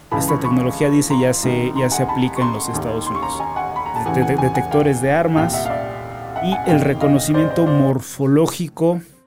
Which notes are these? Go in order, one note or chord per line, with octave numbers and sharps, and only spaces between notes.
C#2 C#3 E3 A5 B5
B5 C#6
B5 C#6
A#5 C6
C2 C3 D#3
A#5 C6
F#5 G#5
A5 B5
C#6
A#5 C6
D#2 D#3
C6
C#6
A#5 C6
G#5 A#5
F#5 G#5
B5
A#5
A5
E2 C#3 E3 F#5 G#5
F#5 G#5
F#5 G#5
F#5 G#5
F5 G5
C2 A#2 F5 G5
E5 F#5
F5
D5 E5
E5 F#5
F#5 G#5
F#5
E2 C3 D#3 F5 G5
D#5 F5
C5 D5
C5 D5
C5 D5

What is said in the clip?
Esta tecnología dice ya se, ya se aplica en los Estados Unidos. Detectores de armas y el reconocimiento morfológico